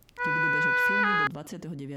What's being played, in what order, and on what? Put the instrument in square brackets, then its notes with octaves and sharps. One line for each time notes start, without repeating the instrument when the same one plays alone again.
[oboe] B4
G#4